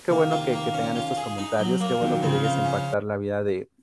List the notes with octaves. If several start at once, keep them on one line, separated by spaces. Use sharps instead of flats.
C3 D#3 A#3
F4
A#3
C#4
F4
G#4
D#4
F#3
A#3
F3
A#2 D#3 F#3
C#3 F3 C4
F4
C#4